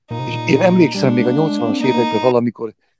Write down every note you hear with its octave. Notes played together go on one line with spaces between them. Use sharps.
A#2 D#4
C3
A#2
G3 D4
G#3
A#3
G#3
G#3
A#3
C4
A#3 D#4
A#3